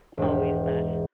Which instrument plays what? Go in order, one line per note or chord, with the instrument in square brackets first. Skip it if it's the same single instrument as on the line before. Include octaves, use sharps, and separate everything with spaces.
[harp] E1 G#2 G4